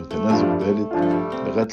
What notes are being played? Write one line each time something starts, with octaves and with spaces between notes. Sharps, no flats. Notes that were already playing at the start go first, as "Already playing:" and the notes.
Already playing: C4
A3
G2 F3 G3 D4 F4
A3
G2 F3 D4 F4
A3
G3
C4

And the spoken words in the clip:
وتنازل تالت لغاية